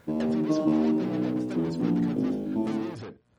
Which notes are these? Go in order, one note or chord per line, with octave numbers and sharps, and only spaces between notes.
D#2
D#3
D#2
B1
E2
A#1
G#1
A2